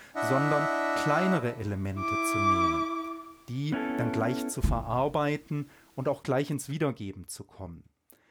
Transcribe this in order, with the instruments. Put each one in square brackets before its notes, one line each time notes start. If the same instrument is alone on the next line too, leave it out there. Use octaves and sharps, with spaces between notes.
[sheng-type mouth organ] D4 E4 D#5 E5 F#5
[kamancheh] E4 D6
[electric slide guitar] B3 C#4 E4 A4
[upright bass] E4 F4